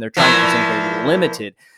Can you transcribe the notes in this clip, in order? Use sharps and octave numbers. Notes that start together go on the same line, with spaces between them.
A#2 E3 F3